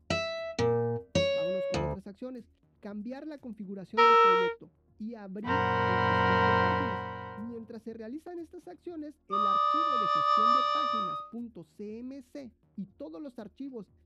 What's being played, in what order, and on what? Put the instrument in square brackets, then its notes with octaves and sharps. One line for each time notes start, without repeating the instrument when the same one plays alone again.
[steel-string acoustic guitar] E5
A#2
C#5
D2
[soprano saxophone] A#4 [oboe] E6
[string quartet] F#2 A#2 A#4 C5 F#5 B5
[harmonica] D5 D#6